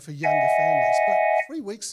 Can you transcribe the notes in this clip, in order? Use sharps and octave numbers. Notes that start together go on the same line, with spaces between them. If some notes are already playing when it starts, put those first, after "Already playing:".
D#5 E5 F#5 G#5